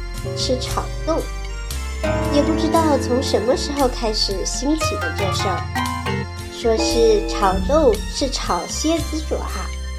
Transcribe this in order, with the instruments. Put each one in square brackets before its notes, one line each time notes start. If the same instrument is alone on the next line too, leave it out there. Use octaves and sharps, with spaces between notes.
[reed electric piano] G2 B2 G4 C#5
[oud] F#2 A2 D#4
[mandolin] D#5
[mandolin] G4 [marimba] F6
[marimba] A2 D3 [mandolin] G#4 D5 F5
[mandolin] F4 F#4 D#6 [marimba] G#5
[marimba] B3 [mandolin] G5 B5 C6
[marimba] C3 G3 G4 [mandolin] A4 A#4 C6
[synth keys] E4 A#4 D5 G#5 D#7
A1 D2 F#3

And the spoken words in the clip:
吃炒豆，也不知道从什么时候开始兴起的这事儿。说是炒豆是炒蝎子爪，